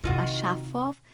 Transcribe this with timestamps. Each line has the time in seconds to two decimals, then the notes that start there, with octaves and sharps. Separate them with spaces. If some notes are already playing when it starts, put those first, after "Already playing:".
0.04 C3 D#3 F4 F#4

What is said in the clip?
و شفاف